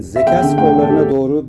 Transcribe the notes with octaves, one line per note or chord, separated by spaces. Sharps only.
E5
E2 G5
D3
A3 G5
E2
A4
G4